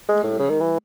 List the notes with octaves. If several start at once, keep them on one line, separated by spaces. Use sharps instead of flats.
G#3
A2
C#3
D#3
E3